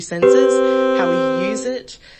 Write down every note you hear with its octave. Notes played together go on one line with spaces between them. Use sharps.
C4 G4 B4